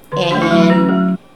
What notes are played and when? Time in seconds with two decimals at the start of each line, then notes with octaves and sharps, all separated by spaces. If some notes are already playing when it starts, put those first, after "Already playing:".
0.12 D3 B4
0.31 A3 D4 F#4
0.42 E4
0.51 F#3 F#4
0.70 C#4 F#4
0.89 F#3 F#4